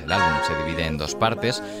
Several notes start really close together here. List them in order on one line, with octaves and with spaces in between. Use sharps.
F6 A#5 C#5